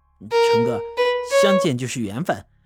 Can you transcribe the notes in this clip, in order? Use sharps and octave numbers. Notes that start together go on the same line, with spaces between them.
A#4
B4
C#5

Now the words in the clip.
：“成哥，相见就是缘分，